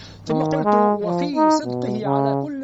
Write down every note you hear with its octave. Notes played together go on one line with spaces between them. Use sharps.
D#3
G#3
F3
D#4
B2
C#3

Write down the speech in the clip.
ثم قلت وفي صدقه على كل